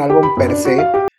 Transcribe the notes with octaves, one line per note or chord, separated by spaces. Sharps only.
G4
B5
F#2
D4
F#4
F5
G4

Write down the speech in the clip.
álbum per se,